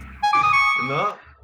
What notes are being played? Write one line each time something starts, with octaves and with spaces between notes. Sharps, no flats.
G#5
D6
D#6
C#6